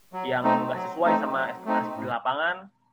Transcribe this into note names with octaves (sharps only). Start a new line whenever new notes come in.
F#3
A3 C4 D#4
F#3
A3 C4 D#4
F#3
A3 C4 D#4
A2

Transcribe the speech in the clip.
yang nggak sesuai sama ekspektasi di lapangan